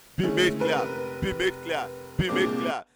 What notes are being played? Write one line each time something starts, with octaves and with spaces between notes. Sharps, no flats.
D3 D#3 G#3 A3 C#4 E4
F1 A#4 B4
C2 A#2 G#3 C4 D4 D6